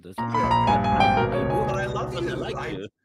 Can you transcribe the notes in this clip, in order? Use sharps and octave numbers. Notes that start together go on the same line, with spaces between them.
A#2 A#5
B5
A#1
A#5
G2 G#5
G#5
G#1
G5
B2 A#4
C#5
C#2
G#5
B2